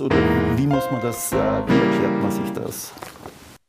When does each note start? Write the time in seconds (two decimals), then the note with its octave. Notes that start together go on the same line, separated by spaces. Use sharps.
0.10 E2 G#2 E3 G#3 A#3
0.71 C5 F5
1.32 G#1 C4
1.67 C#3 E3 G3 A#3